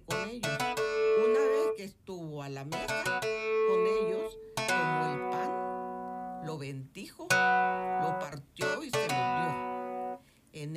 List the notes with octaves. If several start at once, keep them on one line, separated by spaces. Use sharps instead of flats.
A3 D4
A3 D4
B3 E4
A3 D4
B3 E4
A3 D4
F#3 B3
A3
A3
F#3 B3
F#3 B3
A3 D4
A3 D4
F#3 B3